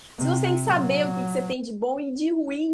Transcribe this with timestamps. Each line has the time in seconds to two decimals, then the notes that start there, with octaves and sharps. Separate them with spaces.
0.18 C3
0.65 A#2 F#3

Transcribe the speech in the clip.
Se você tem que saber o que, que você tem de bom e de ruim